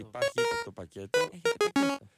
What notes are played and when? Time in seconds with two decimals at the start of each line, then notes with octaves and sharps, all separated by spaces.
0.22 C#5
0.38 A#4
1.14 B4
1.45 A#4
1.61 G#4
1.76 C#4